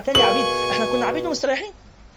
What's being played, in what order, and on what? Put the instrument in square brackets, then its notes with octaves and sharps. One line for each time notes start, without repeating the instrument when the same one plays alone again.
[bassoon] B2 [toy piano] G#4 A#4 F5 [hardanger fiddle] G#5 C#6 [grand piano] F#7